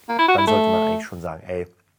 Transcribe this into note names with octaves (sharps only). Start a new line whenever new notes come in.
A#3
E4
F#4
E4
A3